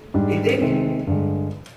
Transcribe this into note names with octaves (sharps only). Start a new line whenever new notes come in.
G#2 G3 D4
C3 D#3 G#3 C4
G2 D3 G#3